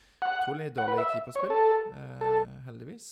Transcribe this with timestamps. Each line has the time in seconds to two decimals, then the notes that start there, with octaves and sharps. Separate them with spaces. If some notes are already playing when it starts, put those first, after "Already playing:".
0.22 F#5
0.78 F#5
0.88 B4
0.98 E5
1.35 C#5
1.50 A4
2.21 A4